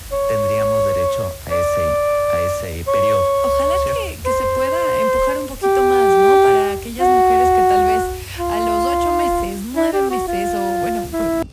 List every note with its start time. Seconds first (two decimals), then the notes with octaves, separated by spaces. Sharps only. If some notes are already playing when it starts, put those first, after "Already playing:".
0.12 C#5
1.50 D5
2.87 C#5
4.26 C5
5.63 G4
7.00 F#4
8.38 F4
9.76 E4
9.93 G4
10.10 F#4
10.27 F4
11.13 E4